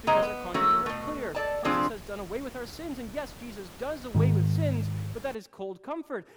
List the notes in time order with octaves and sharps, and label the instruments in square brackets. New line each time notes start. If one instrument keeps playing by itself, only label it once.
[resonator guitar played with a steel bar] C#3 G#3 A#3 C4 D#5 A#5
B3
E3 A3 A#3 C#4 F#4
B2 A3
A4 D5 A5
C3 F3 C4 D4 G#4
[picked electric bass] G#2 D#3